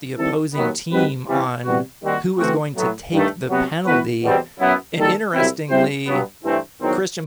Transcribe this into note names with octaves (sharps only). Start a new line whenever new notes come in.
D#3 G3 C4 E4 A4
D#2 D#3 F#3 B3
G3 C4 D#4 F#4 B4
C3 E3 G3
C3 E3 G3 B3 F#4
D#2 D#3 G3 C4 F#4
E3 A3 C4 F#4
A2 F#3 B3
G2 D#3 A3
C3 F#3 B3 F#4
E3 B3 F#4 B4
E2 B2 G3 C4
F#2 F#3 B3 E4
D#2 D#3 G3 D#4 A4
C2 C3 F#3 C4 E4
G3 C4 E4 G4 C5
G2 F#3 B3
G2 E3 A3 C4
E2 D#3 F#3 C4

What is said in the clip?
the opposing team on who was going to take the penalty. And interestingly, Christian